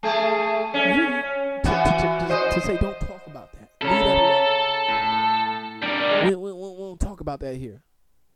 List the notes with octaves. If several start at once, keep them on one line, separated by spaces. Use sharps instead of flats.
A3 G#4
C#4
E3 F#4
C5 D#5
C#3 A4 C#5 A#5
A2
G3 D4 A#4
G#3